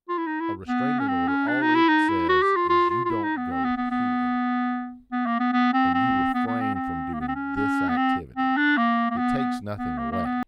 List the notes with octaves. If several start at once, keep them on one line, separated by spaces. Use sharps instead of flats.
F4
E4
D#4
E4
B3
C#4
C4
C#4
D4
D#4
E4
D#4
E4
F#4
G4
F4
F4
F4
F4
E4
D#4
B3
C4
B3
B3
B3
B3
A#3
B3
B3
C4
C4
B3
B3
C4
C4
A#3
B3
C4
C#4
C#4
B3
C4
C4
D4
A#3
A#3
B3
B3
B3
A#3
A#3
B3